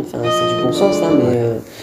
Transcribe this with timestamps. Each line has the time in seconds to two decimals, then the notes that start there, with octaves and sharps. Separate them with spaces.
0.23 F3 D#5
0.41 F3
0.58 D3
0.75 D3 D5
0.92 G#3
1.09 F3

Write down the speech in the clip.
Enfin, c'est du bon sens, hein, mais euh,